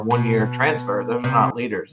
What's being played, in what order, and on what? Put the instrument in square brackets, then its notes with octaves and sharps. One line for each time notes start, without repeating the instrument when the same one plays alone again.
[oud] B2
C3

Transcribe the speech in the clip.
one year transfer. Those are not leaders.